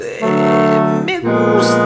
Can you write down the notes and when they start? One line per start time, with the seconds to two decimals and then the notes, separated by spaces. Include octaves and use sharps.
0.21 D3 F#3 A3
1.23 A#2 F3 G#3 B3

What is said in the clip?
Eh, me gusta